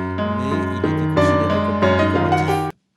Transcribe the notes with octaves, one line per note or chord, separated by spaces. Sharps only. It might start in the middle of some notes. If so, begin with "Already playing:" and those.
Already playing: F#2
G#3
F#2
D#3
F#2 D4 D5
G#3
F#2 C#4 C#5
D#4 D#5
D#3 F4 F5
F#4 F#5
G4 G5